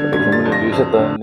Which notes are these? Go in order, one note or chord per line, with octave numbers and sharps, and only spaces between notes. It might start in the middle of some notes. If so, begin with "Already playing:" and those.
Already playing: D3 G#6
G#6
G3
A6
F2
A#6
F2
D3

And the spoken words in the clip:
men det kan man ju sätta en,